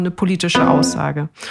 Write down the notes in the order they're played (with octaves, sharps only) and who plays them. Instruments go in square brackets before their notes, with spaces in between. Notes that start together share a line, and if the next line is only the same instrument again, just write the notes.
[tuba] F2 [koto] B3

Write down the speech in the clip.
eine politische Aussage.